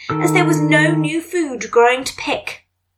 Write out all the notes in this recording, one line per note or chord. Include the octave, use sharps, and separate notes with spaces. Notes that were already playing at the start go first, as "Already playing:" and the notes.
D#3 A4 E6